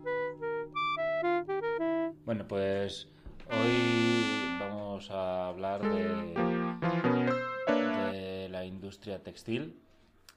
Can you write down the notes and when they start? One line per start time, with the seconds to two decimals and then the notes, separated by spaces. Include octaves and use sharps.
0.06 B4
0.42 A#4
0.76 D6
0.97 E5
1.23 F4
1.49 G4
1.62 A#4
1.79 E4
3.52 C4 D4
5.83 G#3 A4
6.36 F3 A#3 G4
6.82 E3 F3 F4
7.04 B2 B3 C#4 A#4
7.27 C5 E6
7.67 A#3 D4 B4 C#5 E5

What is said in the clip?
Bueno, pues hoy vamos a hablar de, de la industria textil,